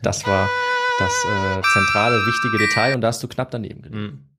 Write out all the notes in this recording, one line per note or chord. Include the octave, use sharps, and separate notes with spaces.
B4
D6 E6 G6 D7
A#6 B6 D7